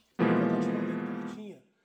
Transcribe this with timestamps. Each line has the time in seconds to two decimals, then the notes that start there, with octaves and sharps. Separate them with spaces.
0.19 B2 E3 F3 G#3 A#3 B3